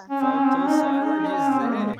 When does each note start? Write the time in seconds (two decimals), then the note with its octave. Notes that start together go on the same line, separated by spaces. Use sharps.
0.10 C#4
0.21 C4
0.33 C#4
0.45 C4
0.56 C#4
0.68 D#4
0.80 C#4
0.92 C#4
1.03 D#4
1.26 C#4
1.49 C4
1.61 A#3
1.73 G#3